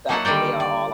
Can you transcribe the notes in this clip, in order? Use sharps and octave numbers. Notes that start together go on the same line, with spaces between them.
F#3 A#3 D#4 E4 F#5 A5
D3 D#3 G3 D5 G5
D5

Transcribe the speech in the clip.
fact that they are all